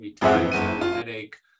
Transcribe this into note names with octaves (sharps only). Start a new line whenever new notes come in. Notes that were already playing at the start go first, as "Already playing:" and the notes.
G#1 F2 C4 G#4 E5 F#5
E3
F#1 D#7
F4